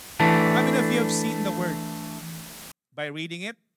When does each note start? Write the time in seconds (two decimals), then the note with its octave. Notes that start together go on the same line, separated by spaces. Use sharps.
0.20 E3 A3 D4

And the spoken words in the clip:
How many of you have seen the word? By reading it,